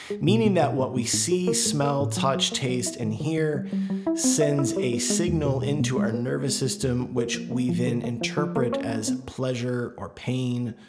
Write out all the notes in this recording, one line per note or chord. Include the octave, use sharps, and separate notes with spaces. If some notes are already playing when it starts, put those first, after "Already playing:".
G#3
B2
B2
B2
A2
A2
A2
F#3
A#3
A2
A#3
A2
F#3
F#3
A#3
F#3
E4
D#3
D#3
D#3
G3
G3
G3
E4
C4
E4
E4
G3
B3
G#3
E2
B2
G#3
B2
G#3
B3
B3
G#3
G#3
E2
D3
A#3
F3
A#3
F3
D3
A#3
F3
F3
A#3
C#4
A#3
C3